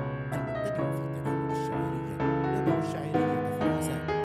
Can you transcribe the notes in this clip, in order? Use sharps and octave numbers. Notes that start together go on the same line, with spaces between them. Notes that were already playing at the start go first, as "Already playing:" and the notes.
Already playing: C#2 B2 C#5
C#2 B2 E5
E5
D#5
C#2 C#3 E3 C#5
C#2 C#3 E3 A4
A4
C#2 C#3 E3
C#2 C#3 E3 A4
F#4
G#2 D#3 E4
G#2 D#3 B3
E2 D#3 D#4
G#4